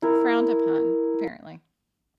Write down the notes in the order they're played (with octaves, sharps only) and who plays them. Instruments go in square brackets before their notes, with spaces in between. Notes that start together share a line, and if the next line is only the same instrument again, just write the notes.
[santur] E4 A#4